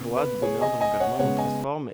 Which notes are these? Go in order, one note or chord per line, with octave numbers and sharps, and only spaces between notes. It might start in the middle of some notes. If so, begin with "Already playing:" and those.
Already playing: C#3 B3
B4
G#4 C#5
D#5 G#5
D#5 G#5
C#5 F#5
C#3 G#3 B3 C#5 F#5
D#5 G#5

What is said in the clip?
joie, du bonheur, de l'engagement. On le transforme